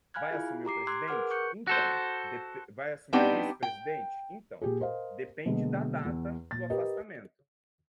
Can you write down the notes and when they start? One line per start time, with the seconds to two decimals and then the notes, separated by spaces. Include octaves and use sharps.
0.14 F5 G#5 B5 F6 F#6 G#6
0.31 E4 F4 G#4
0.65 G4 A#5 D6 C7
0.87 C6 D6 E6 F#6 G#6
1.08 G#4 A#4 B4 F#5 D6 F6
1.31 C#6 F#6 G6 C#7
1.67 F#4 A4 C5
3.13 G3 B3 C4 D4 D#4 G4
3.63 G5
4.62 A#2 G4 G#4
4.80 A#4 C5 D#5 F5
5.46 B2 D3 F#3 G#3 A#3
6.05 E2
6.51 A#2 A6
6.70 G4 A#4 B4 D#5